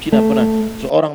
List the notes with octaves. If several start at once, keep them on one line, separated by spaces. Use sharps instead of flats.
A3